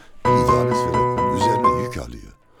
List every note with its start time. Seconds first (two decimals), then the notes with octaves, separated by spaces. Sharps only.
0.25 B2 B5
0.48 B2 C6
0.71 B2 B5
0.94 B2 B5
1.17 B2 B5
1.41 B2 A#5
1.63 B2 C6